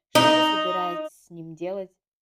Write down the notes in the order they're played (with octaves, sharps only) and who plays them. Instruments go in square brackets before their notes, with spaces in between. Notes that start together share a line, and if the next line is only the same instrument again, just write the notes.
[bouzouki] D#4